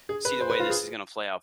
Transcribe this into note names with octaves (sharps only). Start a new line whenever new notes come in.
G#4
B4
C5
B4
F4
G#4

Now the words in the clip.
see the way this is going to play out.